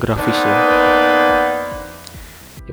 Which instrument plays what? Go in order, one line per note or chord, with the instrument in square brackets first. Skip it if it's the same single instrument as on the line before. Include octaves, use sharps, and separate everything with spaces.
[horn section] A#3 B3 D4 D#4 B4 C5